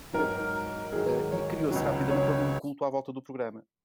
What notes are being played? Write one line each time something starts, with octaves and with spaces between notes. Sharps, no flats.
G#2 F#3 A#4
G#2 D#3 F#3 G#4
C#5
C#2 C#3 F#3
C#5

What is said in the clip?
portuguesa. Uh, e criou-se rapidamente ali um culto à volta do programa.